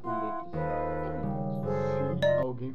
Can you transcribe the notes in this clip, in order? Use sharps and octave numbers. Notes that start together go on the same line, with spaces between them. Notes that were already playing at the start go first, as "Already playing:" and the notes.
E4 F4 F#5 C6
D#2 A4 B4 C5
D#5
C#3 G3
F#2 G#4 A4 C5
F4 D5 D#5 A#5